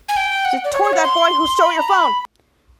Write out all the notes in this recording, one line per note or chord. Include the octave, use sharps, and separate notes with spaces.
G#5
G5
F#5
D5
C#5
C#5
F#5
C6
B5
A#5
B5